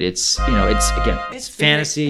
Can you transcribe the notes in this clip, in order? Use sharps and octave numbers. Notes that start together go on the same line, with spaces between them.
G#1 C5 D#5 F5